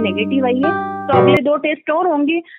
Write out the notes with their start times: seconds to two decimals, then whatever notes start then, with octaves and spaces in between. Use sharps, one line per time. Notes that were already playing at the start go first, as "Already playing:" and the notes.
Already playing: G2 D#4
0.63 G4
1.13 B2 G3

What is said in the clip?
नेगेटिव आई है तो अगले दो टेस्ट और होंगे।